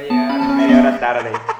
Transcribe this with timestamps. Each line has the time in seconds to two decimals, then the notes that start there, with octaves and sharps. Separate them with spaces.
0.10 B3 A5
0.29 C#4 B5
0.39 A5
0.49 C#4
0.59 E5
0.69 B3 D#5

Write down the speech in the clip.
a llegar media hora tarde.